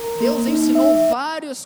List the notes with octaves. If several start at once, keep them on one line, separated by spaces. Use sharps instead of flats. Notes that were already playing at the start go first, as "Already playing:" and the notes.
Already playing: A#4
A#3
D#4
E5